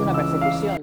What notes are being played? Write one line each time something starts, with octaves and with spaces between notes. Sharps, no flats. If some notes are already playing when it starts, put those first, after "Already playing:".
Already playing: C#2 C#3 E3 D6
E6
F5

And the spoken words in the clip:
una persecución